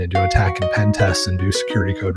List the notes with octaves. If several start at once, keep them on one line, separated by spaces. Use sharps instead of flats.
F#4 F5
F#4
D#5
D#4
B4
F#4 C#5
F#4
B4
D#4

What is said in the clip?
and do attack and pen tests and do security code